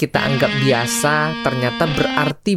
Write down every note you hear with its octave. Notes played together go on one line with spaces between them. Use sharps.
G#3
A#3
G#3
A#3
C4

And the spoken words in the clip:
kita anggap biasa ternyata berarti